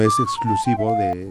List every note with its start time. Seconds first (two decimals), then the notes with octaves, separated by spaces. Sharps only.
0.05 D6
0.26 C#6
0.37 A#5
0.46 A5
0.66 G5
0.78 E5
0.86 F5